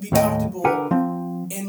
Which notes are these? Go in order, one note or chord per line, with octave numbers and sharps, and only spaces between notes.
D#2 A2 C#5 D#5 G5
D3 G4 A#4 B4 F#5 G#5
F3 C4